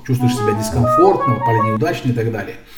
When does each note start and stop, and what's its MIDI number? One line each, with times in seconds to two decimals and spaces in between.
0.19 0.31 59
0.36 0.51 68
0.52 0.68 57
0.70 0.78 40
0.83 1.00 75
1.03 1.19 71
1.19 1.41 73
1.42 1.58 82
1.59 1.71 73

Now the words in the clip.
Чувствуешь себя дискомфортно, попали неудачно и так далее.